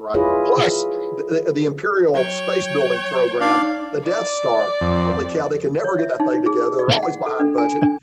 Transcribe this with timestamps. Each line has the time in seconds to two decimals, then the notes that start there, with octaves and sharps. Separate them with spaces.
0.14 E4 F4 G#4 B4 C#5 D#5
2.15 F#3 C#5 G5
3.41 D4 D#4 D5 F5
4.05 D5
4.81 F2
5.84 C#5
5.99 E5
6.20 D#4
6.46 G#4
6.79 D5
7.03 F#5
7.26 A4
7.40 D4
7.58 G#5
7.82 D4